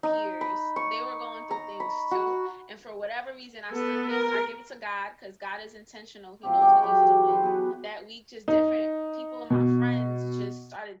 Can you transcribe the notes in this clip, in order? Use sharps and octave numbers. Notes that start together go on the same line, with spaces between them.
D#4
B5
C#6
A#5
B5
F#4
B3 A4
A#4
F3 C4 G4
G#3 G4 C#5 G5
F#3 G4 G5 B5
E3
F#3 F#4 B4 C5
B3 G#4 B4
D#4
B2